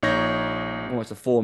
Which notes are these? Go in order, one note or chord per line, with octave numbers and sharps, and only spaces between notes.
A#1 D#4 C#5 G6 A#6